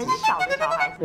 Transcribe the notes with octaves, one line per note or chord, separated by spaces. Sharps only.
C6
A5
F#5
C#5
D#5
E5
F#5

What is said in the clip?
很小的小孩子。